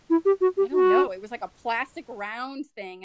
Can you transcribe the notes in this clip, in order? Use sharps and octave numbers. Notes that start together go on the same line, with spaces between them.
E4
G4
F#4
G4
F#4